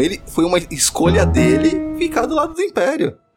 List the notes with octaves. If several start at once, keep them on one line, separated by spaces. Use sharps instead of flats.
E2
D#4